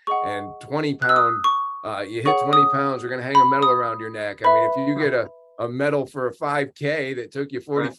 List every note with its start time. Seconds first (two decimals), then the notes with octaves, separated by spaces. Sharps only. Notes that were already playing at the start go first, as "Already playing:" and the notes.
0.07 G#4 D#5 F#5 C#6
1.02 F#6
1.09 E6
1.16 D#6
1.44 C#6
2.26 G#4 C#5 F#5 C#6
2.53 D#6
3.35 B5
3.63 D#6
4.44 B4 E5 B5